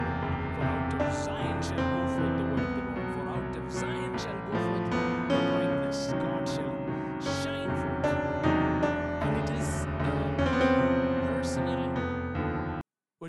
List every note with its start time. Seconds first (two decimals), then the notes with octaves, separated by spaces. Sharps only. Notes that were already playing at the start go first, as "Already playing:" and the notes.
Already playing: F#1 E2 C3 A#3
0.22 F#1
0.61 E2 C3
1.00 F#1 D4
1.39 F2 C3 E3
1.78 F#1 C4
2.18 F2 C3 E3
2.57 C2 B3
2.96 B2 F#3
3.35 C2
3.74 B2 F#3
4.14 A1
4.52 A2 F3
4.91 A1 B3
5.30 A2 F3 C#4
5.70 C#2
6.08 C3 D#3 F#3
6.47 C#2
6.87 C3 D#3 F#3
7.26 F#1 C#4
7.65 E2 C3 D#3 F#3
8.04 F#1 D4
8.43 E2 C3 D#3 F#3 D#4
8.82 E1 D4
9.21 D2 C#3
9.60 E1
10.00 D2 C#3
10.38 E2 C#4
10.46 C4
10.53 B3
10.61 C4
10.78 C3 F3
11.17 E2
11.56 C3 F3
11.95 F1 B3
12.35 D#2 D3 F3